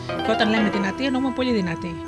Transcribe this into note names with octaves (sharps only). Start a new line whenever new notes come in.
F3 D#5
G5
C4
F5
A#2 G5
F3 A#3 C#4 F5
F3 A#4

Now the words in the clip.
Και όταν λέμε δυνατή, εννοούμε πολύ δυνατή.